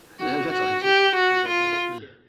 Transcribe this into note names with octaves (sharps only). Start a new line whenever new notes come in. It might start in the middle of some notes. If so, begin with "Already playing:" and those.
F#4
F#4
G4
F#4
F4